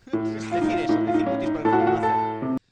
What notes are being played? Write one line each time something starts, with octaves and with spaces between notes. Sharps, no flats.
A2
F4
D#4
F4
A2 D#4
F4
D#4
C#4
D#4
A2 A4
F#4
F4
F#4
A4
C3